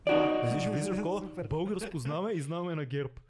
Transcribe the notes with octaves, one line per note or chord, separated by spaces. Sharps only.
D#4 F#4 D5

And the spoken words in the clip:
Да. Влизаш в хода, българско знаме и знаме на ГЕРБ.